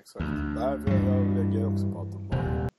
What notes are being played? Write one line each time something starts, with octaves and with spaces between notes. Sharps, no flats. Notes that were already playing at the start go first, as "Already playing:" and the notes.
D2
G2 E3
D#1 C3